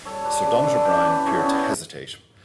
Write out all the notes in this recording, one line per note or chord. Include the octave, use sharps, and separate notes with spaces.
G3 A4 C#5
B4 D5
C#3 B4 D5
D5
A4 C#5
E3 G4 B4
B4 D5
C#3 C#4 E4
B3
C#4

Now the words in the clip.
Sir Donat O'Brien appeared to hesitate.